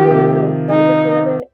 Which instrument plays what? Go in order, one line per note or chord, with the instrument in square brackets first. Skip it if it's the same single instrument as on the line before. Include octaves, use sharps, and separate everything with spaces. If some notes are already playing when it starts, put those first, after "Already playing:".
Already playing: [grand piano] D#3 F3 [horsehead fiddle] G4
[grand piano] C3
[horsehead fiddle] D#4